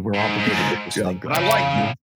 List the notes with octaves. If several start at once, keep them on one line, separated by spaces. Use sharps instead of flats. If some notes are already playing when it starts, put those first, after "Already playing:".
G#2
G#2
C#3
A2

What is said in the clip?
We're obligated with this Yeah, thing. But I like you.